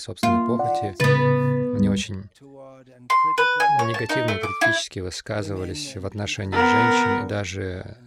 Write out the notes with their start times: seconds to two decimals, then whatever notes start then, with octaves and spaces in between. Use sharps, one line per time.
0.23 A#3 F4
0.59 D5 F#5
1.00 A2 C#3 B3 B4 A6
1.77 D2 G3
3.10 C6
3.38 B4
3.60 G#5
3.79 C#5
3.94 A5
4.09 D#4
4.28 A3
4.43 D6
4.61 E4
6.52 B3 A#4